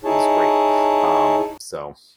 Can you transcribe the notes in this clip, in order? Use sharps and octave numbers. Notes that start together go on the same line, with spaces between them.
D#4 E4 G#4 C#5 A5